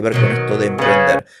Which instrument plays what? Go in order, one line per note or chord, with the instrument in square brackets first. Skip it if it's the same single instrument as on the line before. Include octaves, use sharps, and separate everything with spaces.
[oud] B2 D#3 F#3
[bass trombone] C#3 [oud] C#4 B4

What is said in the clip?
ver con esto de emprender.